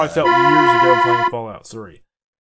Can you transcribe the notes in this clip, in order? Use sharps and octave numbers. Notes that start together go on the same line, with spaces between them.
F4 B5